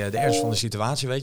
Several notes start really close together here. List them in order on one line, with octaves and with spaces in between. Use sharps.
F5 C#5 A#4 D4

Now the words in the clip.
eh, de ernst van de situatie, weet je.